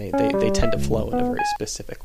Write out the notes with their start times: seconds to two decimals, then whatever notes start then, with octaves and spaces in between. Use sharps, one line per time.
0.13 C#4
0.34 G3
0.62 E5
0.76 C#2
1.13 B3
1.39 G#5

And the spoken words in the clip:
they, they, they tend to flow in a very specific